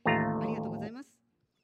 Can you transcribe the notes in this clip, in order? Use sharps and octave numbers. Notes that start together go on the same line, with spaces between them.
A1 D#2 A3 F4 A#5